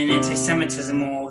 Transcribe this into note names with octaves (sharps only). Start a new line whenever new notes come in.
D#2 C3 C4 D6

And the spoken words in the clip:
and anti Semitism, all